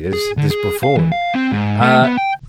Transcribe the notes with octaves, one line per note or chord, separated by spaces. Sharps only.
G#4
D3
G#4
F5
E3
F5
C4
G#2
A3
B3
G5